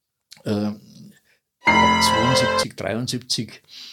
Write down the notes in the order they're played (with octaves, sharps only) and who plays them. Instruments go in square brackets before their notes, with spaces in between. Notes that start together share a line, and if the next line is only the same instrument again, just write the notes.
[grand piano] F1 [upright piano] A#5 C7 [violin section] B5
[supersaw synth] C5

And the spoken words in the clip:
äh, ab 72, 73